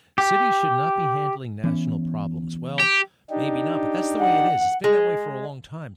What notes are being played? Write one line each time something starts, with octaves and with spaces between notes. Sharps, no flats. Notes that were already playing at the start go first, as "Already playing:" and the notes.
G4
E3 B3 C#4
G4
D4 D#4 G4
F#5
G#3